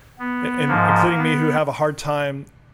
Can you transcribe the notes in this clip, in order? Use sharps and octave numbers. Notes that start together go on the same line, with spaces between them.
B3
G#2 F3 A#3
B3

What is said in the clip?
and including me who have a hard time